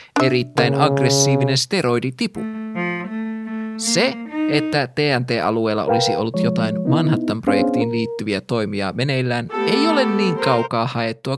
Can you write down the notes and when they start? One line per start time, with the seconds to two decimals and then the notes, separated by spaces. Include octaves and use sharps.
0.16 D4 E5
0.58 C#3 A#3
2.34 A3
2.75 F3
3.08 A3
3.43 A3
3.82 A#3
4.30 D#4
5.87 A#4 B4 F5 G5
6.34 F3 G#3 C#5
6.85 B3 D#4 E4
7.47 B3 C#4 D4 G#4 C5 F5
7.81 A#4
9.51 A3 B3 G4 A4
10.36 A#4 C5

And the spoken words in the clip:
erittäin aggressiivinen steroiditipu. Se, että TNT-alueella olisi ollut jotain Manhattan-projektiin liittyviä toimia meneillään, ei ole niin kaukaa haettua